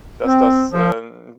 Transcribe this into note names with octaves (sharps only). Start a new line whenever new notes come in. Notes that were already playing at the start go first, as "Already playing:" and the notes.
C4
F3